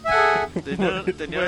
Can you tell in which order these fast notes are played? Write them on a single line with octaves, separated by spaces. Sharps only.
E5 G#5 F#5 A4 G#4